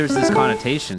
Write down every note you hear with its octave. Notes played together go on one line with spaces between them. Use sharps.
C#4
G4
E4
G#3
A4